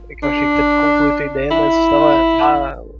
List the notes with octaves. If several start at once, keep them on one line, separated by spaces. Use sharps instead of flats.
D4
E4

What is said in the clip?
É que eu achei que tinha concluído a ideia, mas tava. Tá,